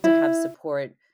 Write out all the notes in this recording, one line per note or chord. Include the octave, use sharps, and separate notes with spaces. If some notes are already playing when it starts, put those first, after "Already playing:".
E4